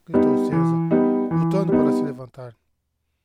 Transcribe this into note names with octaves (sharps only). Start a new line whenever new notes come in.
G3 B3 D#4
E3
G3 B3 D#4
E3
G3 B3 D#4